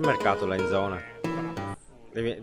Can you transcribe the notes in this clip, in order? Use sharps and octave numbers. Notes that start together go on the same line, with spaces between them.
B4
G#3
A#4
E3
G2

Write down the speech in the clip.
mercato là in zona. Eh, Devi-